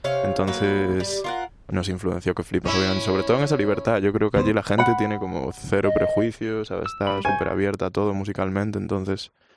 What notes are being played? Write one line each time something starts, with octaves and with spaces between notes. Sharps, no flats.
C3 C#4 C#5 F5
F#3 A#3 B4
G3
F4 A#4 F#5
C#4 E4
D2 B3 C5
F#5 B5
D#5
E6
G3 B5
G#5 C#6 G6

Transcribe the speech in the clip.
Entonces nos influenció que flipas, obviamente, sobre todo en esa libertad. Yo creo que allí la gente tiene como cero prejuicios, ¿sabes? está súper abierta a todo musicalmente, entonces,